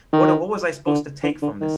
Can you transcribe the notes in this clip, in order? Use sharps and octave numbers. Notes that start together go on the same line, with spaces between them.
D#3
D3
D3
D3
D#3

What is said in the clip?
What, what was I supposed to take from this?